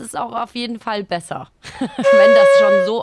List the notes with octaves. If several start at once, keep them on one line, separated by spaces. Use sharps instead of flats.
C#5